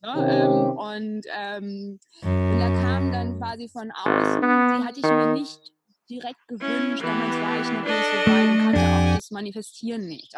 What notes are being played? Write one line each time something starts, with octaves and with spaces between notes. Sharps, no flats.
C3 D#3 C#4 G4
F#2
G#1
B3
D#3
C#4 E4
E3 B3 G4
D4 A4 D#5
A3
F2 D4 G4 F#5 G#5